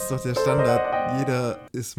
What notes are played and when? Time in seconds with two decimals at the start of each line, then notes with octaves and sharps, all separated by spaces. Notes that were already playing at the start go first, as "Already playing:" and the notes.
Already playing: C5 D#5
0.36 A4 C5
0.48 A#4 D5
0.59 C5 D#5
0.67 D5 F#5
0.76 C5 D#5
0.84 D5 F#5
0.92 D#5 G5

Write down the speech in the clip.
ist doch der Standard. Jeder ist